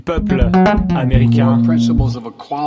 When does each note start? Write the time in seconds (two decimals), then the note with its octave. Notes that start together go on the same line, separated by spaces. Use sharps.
0.17 G#3
0.29 F#3
0.41 F3
0.54 F#3
0.66 G#3
0.77 F#3
0.89 F3
1.01 B2
1.13 A#2
1.98 A#2